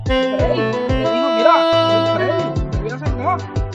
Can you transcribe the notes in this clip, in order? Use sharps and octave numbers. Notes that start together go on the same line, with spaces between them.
C4
C4
B3
A3
B3
C4
E4
F#4
E4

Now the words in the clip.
break. Le dijo, mira, soy friendly, no voy a hacer nada.